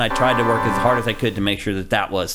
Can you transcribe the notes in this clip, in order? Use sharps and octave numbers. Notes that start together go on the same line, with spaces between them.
C4 C#4 G4 B4 D5 A5